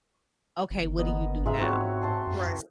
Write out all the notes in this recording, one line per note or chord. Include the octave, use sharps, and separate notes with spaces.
G1
A#3 B3 D#5
G#2 G#3 D#4 E5
C4 F#4 C#5
C5 A5 C6
F#2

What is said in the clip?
okay, what do you do now? Right.